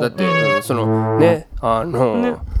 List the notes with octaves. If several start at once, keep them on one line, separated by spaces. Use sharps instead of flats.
C#5
A2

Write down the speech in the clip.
だって、うんそのねあの